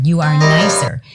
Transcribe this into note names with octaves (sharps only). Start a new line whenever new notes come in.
C4
G3 E4 G4 A#4 D#5
F3 G3 D4 C#5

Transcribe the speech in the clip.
You are nicer.